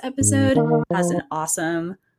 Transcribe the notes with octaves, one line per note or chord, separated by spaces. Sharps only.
G#2
D#3 A#3
F3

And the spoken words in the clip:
episode, has an awesome